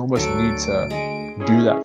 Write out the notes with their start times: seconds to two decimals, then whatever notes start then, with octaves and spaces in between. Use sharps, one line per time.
0.15 D2 F#3 A4 D7
0.90 G#3
1.40 C#4 E4 G#4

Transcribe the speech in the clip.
almost need to do that